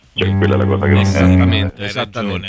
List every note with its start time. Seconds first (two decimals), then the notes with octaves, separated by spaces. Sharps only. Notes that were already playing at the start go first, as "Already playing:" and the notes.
0.17 G2
0.84 G2
1.16 F#2